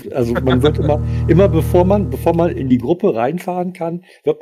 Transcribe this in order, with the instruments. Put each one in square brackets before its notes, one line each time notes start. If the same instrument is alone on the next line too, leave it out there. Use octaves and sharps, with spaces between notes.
[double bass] D#2 A#2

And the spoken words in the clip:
Also man wird immer, immer bevor man, bevor man in die Gruppe reinfahren kann, wird